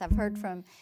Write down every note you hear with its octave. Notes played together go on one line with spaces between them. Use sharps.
G#3